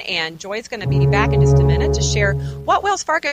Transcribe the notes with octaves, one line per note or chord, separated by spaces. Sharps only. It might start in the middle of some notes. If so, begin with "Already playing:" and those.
D2 C#3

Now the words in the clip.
And Joy's going to be back in just a minute to share what Wells Fargo